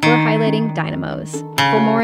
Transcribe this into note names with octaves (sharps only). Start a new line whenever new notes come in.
D#3
C#3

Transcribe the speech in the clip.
we're highlighting dynamos. For more